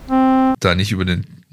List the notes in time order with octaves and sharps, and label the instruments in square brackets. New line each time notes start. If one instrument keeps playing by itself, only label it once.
[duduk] C4